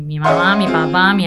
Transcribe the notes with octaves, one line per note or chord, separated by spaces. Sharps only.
C#4 G#4 D#5 E5 F#5 C6
C4 F4 G#4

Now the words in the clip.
mi mamá, mi papá, mi